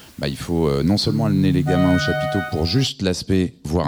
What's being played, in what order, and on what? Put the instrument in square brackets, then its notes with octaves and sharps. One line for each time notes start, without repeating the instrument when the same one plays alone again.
[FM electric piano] D3
[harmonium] D#5 F#5